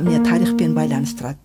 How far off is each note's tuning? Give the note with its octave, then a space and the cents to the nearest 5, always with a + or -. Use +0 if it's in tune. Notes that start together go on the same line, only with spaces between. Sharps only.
A#3 +5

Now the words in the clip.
міне тарихпен байланыстырады